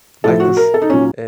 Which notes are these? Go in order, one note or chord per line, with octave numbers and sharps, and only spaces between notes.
A2 F3 A4
F#4
A#4
A4
D#4
A#2 F#3 C#4